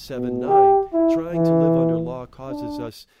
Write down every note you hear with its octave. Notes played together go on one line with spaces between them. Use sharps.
B2
G4
E4
E3
D4